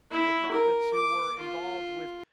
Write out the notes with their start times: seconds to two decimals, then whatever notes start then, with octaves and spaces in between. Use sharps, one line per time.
0.11 E4
0.51 A#4
0.94 D6
1.39 F4